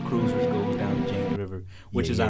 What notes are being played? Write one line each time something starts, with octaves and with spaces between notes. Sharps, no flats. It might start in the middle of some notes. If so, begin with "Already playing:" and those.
Already playing: C#3 F3 A#3
B3
C3 E3 G3 A#3 B3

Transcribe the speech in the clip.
cruise, which goes down the James River, which Yeah, is yeah.